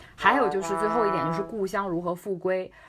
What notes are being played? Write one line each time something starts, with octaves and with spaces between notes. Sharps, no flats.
D3
E3